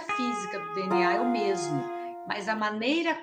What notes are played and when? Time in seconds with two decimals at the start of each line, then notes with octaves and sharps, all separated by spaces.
0.09 G#4
0.90 F4 A#4 F5 F#5